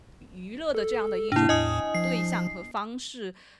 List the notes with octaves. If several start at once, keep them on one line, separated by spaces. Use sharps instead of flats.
A4
G#2 C3 A#3 D4 E4
E2 A2 D#5 G#5 D#6
F3 C7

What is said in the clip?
娱乐的这样的一种对象和方式，